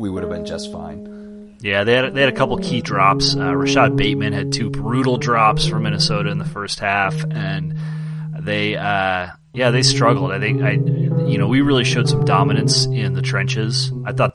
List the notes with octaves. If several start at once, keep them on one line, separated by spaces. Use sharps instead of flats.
G#3
G3
A3
G3
F#3
E3
C#3
C#3
C#3
C#3
C#3
C3
C#3
D3
D3
D#3
F3
D#3
C3
C#3
C#3
C#3
C#3
C3
C#3
D#3
E3
F3
E3
C#3
C3
B2
C3
D#3
D3
D3
C#3
B2
C3
B2
C3